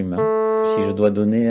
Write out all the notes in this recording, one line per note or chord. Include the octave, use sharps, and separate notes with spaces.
A3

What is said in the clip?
humain. Si je dois donner